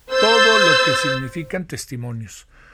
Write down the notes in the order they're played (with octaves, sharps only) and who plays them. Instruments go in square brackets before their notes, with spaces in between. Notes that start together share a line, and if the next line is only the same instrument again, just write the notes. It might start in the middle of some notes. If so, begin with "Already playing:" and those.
[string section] C5 E6 G6 A6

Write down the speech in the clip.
todo lo que significan testimonios,